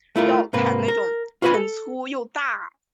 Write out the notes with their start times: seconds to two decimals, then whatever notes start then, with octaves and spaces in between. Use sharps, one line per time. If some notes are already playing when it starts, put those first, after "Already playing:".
0.16 A3 E4 F4 A#4
0.53 G#2 C3 A#3 B4
0.88 A#4
1.42 F4 F#4 B4 D5 G#5 B5
1.54 A4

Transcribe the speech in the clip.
要砍那种很粗又大